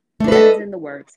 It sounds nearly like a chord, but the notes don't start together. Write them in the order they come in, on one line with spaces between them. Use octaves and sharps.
A3 D4 B4 A4 D#5